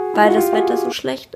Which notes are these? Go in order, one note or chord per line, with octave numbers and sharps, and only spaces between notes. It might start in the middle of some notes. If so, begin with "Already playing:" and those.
Already playing: F#4 G#4
E4
F4
F#4
F4 G4
F#4 G#4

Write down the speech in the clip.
weil das Wetter so schlecht